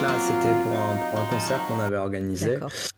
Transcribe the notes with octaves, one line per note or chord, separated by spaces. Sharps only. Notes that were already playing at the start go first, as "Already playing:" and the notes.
Already playing: A#3 C4 F4
F#3
D#4
G#3 D#4
F3
F#3